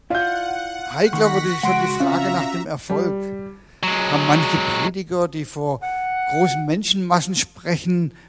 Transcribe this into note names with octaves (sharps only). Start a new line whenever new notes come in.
E4 F4 D5 E5 F#5 G6
D#2 D#3 F#5 C6 C#6 A#6 B6
C#3 G#3 F#4 F#5 C6 D7
C#3 C4 C#4 F4 E5 A#5
G3
F#3 G#3
F#5